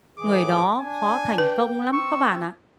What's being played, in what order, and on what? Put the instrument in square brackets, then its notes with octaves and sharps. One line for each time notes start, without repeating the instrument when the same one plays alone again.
[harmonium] A2 E3 G#4 [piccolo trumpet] D6
[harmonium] D4 [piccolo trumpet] G#5
[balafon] B4 [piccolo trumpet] G5
[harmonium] C4 [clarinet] C#6 [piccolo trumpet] E6